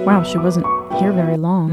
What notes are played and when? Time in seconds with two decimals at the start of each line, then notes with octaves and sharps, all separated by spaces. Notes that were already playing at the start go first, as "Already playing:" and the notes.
Already playing: F#3 B3 F#4 B4 E5
0.11 E6
0.38 D6
0.64 C#6
0.90 A#2 G3 B3 E4 B4 G5
1.17 E5